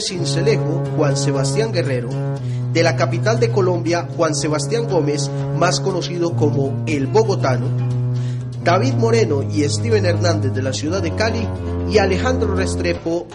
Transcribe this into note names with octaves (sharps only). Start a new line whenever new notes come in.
C#3
C#3
B2
C#3
B2
C#3
A#2
A#2
B2
A#2
G#2
F#2
F2